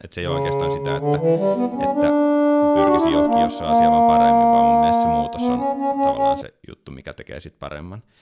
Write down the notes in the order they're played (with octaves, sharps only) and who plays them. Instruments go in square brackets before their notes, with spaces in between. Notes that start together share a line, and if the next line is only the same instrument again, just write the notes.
[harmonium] C#3
C#3
D3
E3
G3
B3
B3
C#4
D4
G4
F#4
E4
D4
A#3
A#3
B3
C#4
C#4
C#4
C#4